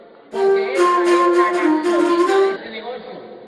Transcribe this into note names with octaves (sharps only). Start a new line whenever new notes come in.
G4
F4
F4
F4
F4
D#4
F4
D#4
F4
F4
G4